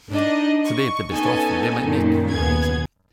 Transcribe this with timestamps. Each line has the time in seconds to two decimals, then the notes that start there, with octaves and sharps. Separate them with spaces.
0.11 D4 D#4 D#5
0.65 C#6
1.11 B3 C#4 D#4 A4 G#5
1.81 F#2 A#2 D#3
2.29 D#2 B3 G#4 G#6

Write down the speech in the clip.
Mm. Så det är inte bestraffning, det är mer kul liksom.